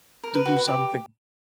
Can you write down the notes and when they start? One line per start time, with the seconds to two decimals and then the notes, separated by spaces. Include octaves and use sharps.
0.23 A#4
0.34 B4
0.45 F#4
0.56 B4
0.67 G4